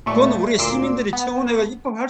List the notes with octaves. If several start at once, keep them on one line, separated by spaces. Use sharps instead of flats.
D#2 A#2 A3 C#6
D2 A#2 C6 D6 E6
B3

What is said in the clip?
그거는 우리 시민들이 청원해가 입법할